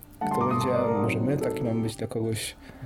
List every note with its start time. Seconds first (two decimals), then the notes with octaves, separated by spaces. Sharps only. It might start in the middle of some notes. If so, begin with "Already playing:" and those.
0.21 G2 D3 A3 F#5 A5
0.31 A5 C6
0.41 A#5 D6
0.51 C6 D#6
0.61 A5 C6
0.74 A#4 D5
0.87 A#4
1.01 A2 F#3 C4 D#4
1.41 A4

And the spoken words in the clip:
kto będzie, może my taki mamy być dla kogoś